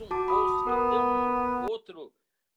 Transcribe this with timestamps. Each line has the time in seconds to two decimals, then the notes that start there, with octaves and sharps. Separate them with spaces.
0.11 F#4 A5 D6
0.28 B5 D#6
0.67 B3 A#4